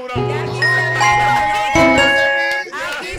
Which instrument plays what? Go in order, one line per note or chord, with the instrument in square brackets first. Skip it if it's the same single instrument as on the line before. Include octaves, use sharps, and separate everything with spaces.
[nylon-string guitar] B2 G#4
[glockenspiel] A#6
G#5 C6 C7
[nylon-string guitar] C4 C#4 E4 [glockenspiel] C#7
[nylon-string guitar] C#5 [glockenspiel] G#6 F7